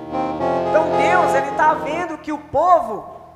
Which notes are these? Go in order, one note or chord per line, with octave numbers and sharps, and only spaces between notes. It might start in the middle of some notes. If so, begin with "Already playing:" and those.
Already playing: D#2 D#3
C4
F2 C3 F3 C#4
G#4
G#4
F2 D#3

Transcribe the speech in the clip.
Então Deus, Ele está vendo que o povo